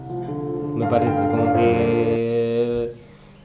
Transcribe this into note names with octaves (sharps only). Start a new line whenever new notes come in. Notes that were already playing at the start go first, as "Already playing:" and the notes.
Already playing: C2
F3
D3
F3
D3
G2 F5
D3 F5
G5
G2
F5
G2 D5
F5
F2 C5
D3
D5
F2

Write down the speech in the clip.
Me parece, como que...